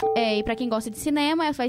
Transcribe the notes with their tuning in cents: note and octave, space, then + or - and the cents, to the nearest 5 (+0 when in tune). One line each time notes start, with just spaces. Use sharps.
A4 +0 G5 -5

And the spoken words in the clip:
É, e para quem gosta de cinema, vai